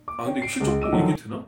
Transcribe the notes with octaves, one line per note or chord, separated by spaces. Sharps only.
D6
C#5 G5
C7 D7
C#2 G#4
D#5 D6 E6 D#7
D3 D#3 F3 F#3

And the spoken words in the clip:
아 근데 이거 실적도 얘기해도 되나?